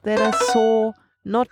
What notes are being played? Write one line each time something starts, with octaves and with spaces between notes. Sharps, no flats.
C5
F#5
E5
B4
F#5